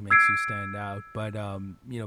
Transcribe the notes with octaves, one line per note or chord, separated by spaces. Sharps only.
E6 G#6 C7 D7